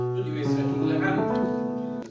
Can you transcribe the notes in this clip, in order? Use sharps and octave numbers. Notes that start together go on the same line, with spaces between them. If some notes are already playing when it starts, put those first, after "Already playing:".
Already playing: B2
C#3
C#3
D#3
A3
B3
A3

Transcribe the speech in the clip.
tu devi essere tollerante nei confronti di me,